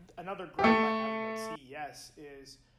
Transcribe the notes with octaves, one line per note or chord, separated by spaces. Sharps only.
G4
A3 A4